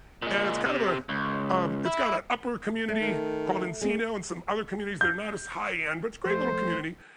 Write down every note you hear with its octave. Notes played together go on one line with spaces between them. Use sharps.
A#2 G#3
C3
C#2
E4
A3
D#3
G#3
G6
F2 A3 C5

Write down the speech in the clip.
And it's kind of a um, it's got an upper community called Encino and some other communities that are not as high end, but it's a great little community.